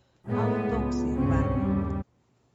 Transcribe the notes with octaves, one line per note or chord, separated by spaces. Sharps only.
A2 G#3 B3
C#2
B1 G2 C#3 C4 C#4
D#2 G3